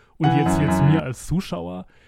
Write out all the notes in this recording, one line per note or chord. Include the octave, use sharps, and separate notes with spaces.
E3 F#5
F#2
F#2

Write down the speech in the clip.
und die erzählt es mir als Zuschauer?